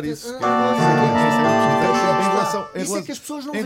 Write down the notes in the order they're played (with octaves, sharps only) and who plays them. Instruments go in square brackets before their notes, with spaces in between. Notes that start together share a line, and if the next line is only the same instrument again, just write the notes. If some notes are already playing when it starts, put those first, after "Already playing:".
[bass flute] A#3 [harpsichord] C4 [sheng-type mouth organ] F#4 [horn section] D5 A5
[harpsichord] D3 D#3 F3 [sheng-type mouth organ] A3 F#4
[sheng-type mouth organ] E5 A#5 B5
[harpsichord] A2 D#6 [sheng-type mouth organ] G4 C6
[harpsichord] A4 C#5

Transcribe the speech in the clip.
pesquisar isso Ah, pois, nem, é nem onde pesquisar. Aí é em, relação, em, Isso é relação, que as pessoas não em, veem.